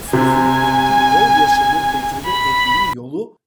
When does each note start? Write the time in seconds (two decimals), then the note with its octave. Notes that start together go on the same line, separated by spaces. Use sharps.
0.13 C3 G#5
2.25 B5